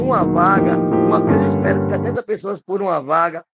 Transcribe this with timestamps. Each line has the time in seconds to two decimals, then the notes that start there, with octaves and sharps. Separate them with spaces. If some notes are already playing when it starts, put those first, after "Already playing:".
Already playing: E1 D#2 D#3 F#3
0.17 E1 D#2 D#3 F#3
0.54 A2 F3 A#3 D#4 G4
0.91 A2 F3 A#3 D#4 G4
1.27 G2 D3 G3 A#3 C#4
1.64 G2 D3 G3 A#3 C#4